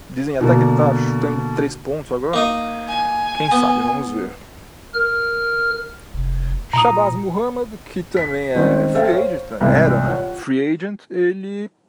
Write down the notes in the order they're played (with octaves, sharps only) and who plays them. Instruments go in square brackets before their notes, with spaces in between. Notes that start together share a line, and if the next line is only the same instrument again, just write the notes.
[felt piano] B2 D3 A#3
[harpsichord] A#3 D#4 D#5
[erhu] G#5
[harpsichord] B3
[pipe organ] A#4 F6
[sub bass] F1
[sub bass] A#2 [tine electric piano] A#5 D#6
[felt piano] B6
D#3 G3 G#3 C4 C#4
G#4 A4 C5 E5 F5 G5
C5 C#5 F5
C2 G#2 E3
F4 C#5 F#5